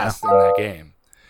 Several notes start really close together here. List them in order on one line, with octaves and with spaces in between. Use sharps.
A5 D#6 F5 B4 D5